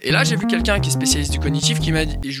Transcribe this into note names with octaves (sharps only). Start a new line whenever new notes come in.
D#3
F3
A#3
C2
C3
C4
D#2
D#2
D#3
D#3
F1
F1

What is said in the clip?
Et là, j'ai vu quelqu'un qui est spécialiste du cognitif, qui m'a dit, et je